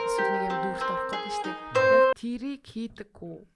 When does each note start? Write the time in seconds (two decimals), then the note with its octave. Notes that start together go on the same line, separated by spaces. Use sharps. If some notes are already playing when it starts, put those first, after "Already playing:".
Already playing: C4 A#4
0.18 G4
0.50 C4
0.81 C4
1.13 G#4
1.44 D#4
1.75 C4 C5